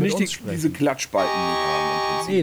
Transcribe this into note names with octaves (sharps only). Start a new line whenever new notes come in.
G4 D#5 G#5 A#5 C#6